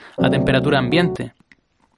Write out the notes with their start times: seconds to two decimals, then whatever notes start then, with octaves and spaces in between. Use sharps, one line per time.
0.18 D2 C3 F#3 C4 D5
0.92 F#4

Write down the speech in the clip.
a temperatura ambiente.